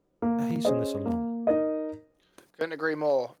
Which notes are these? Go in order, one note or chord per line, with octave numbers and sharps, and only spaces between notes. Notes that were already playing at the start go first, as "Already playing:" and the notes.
A#3
C#4 G#4 C5 D#5
A#3
D#4 A#4 D#5